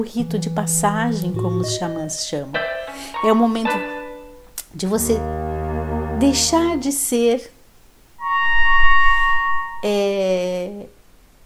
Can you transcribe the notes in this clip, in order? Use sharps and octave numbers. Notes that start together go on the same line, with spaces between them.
E3
A2 F#4
D#5
C5 D5 E5 G5
C#4
A#5 C#6
D4 B4 A5
D#2 A#3
A#5 C#6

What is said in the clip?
rito de passagem, como os xamãs chamam. É o momento de você deixar de ser é,